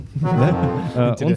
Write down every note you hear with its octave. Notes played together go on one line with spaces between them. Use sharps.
F#3
D#3
F2